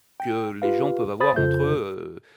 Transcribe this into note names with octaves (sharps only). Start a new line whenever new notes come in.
G5
F4 G4 B4 F5
C5 B5 D#6 A6
F2 C#3 F4 A4 C5 G6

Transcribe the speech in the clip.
que les gens peuvent avoir entre eux